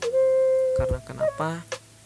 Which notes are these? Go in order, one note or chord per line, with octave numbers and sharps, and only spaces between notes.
A#4
C5
D#5
C#5